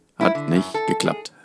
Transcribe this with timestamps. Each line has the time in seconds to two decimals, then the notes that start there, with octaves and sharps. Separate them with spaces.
0.21 E4
0.35 D3
0.56 F#2
0.74 A4
1.05 G#4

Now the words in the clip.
hat nicht geklappt.